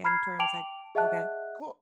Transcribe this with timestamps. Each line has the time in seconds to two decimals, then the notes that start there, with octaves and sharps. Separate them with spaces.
0.04 A#5 B5 F6 G6 G#6 C7
0.39 G5 A5 D6 D7 F7 F#7
0.95 G#4 D#5 E5 F#5 A5 F#6